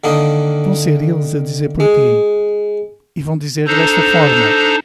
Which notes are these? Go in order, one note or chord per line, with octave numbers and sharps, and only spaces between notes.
D3 D#3 A#3 D#5
G#3
D4 D#4 A4 C5 A#5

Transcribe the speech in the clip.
vão ser eles a dizer por ti. E vão dizer desta forma: